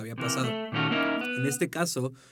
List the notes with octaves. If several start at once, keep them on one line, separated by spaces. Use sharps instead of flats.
C3 E3 A#3
A3
A#2 D#3 A3 C#4 F4 F#4
A#3 C#4 D#4 E4 A#4
B3